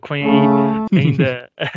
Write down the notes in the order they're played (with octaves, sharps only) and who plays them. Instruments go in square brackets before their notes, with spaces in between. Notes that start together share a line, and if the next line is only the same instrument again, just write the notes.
[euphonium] C#3 [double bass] A3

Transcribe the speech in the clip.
que vem aí ainda,